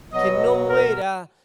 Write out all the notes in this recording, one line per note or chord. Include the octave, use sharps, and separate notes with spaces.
B2 F#3 D#5
A#4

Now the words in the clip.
que no muera